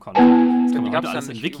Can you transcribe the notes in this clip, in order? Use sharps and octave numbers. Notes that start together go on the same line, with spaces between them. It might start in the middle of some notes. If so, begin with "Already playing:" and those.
B3 E4 B4 G#5 A5